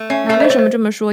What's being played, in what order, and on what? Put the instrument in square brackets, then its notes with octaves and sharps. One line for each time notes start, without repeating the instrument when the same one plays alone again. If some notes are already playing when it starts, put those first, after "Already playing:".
Already playing: [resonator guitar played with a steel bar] A3
[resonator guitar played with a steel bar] C#4 [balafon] E5
[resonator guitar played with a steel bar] A3 [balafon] E5
[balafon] D#5
C5
[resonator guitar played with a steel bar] A3 [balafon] C#5
[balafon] C5